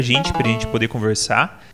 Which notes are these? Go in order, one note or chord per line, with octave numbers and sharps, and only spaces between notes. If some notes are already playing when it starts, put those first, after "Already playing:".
C#4
F3
E3
A3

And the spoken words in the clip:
gente, pra gente poder conversar.